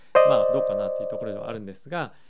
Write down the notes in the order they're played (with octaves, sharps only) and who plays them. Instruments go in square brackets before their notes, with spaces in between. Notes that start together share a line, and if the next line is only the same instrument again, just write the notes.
[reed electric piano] C5 D5 D#5